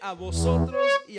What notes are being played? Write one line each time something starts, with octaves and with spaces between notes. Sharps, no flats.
E2
C#5